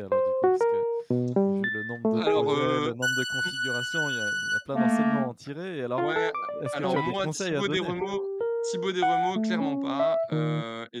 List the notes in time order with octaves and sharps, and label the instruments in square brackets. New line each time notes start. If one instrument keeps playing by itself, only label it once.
[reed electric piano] C5
F#4
A#4
B2
G3
A6
A3
G#4
[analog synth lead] F#6
[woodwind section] A3 A#3
[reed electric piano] F4
A4
D6
D5
D5
F#3
B5
[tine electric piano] G4
A#4
F#5
A3
C#4
E5
D#3